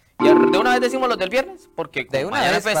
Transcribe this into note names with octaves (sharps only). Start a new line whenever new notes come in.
B3 D#4 F4 G4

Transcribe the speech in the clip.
Y de una vez decimos los del viernes, porque De una mañana vez es para